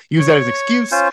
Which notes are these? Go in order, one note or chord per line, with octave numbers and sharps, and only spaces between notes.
C#5
C#4 F4 C5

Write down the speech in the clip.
use that as an excuse.